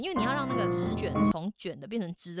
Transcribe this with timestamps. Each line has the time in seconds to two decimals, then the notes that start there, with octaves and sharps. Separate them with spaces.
0.16 C2 C6
0.49 A#2 F3 C#6
0.82 F1
1.15 D#3 G#3 C#6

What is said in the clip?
因为你要让那个直卷从卷的变成直的。